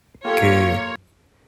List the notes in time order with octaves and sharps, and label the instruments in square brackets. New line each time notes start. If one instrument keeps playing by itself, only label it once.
[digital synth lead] A#3 [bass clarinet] F4 [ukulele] G4 A4 G5 [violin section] C#5